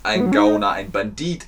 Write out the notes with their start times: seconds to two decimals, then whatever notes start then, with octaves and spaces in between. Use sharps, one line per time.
0.15 F#3
0.21 B3
0.26 F#3
0.32 C#4
0.37 D#4